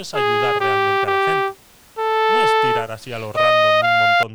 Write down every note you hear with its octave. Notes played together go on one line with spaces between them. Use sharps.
G#4
G4
G4
A4
D#5
F5